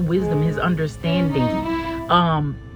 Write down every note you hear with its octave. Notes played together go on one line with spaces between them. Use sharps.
G#3
C#4
D#4
E4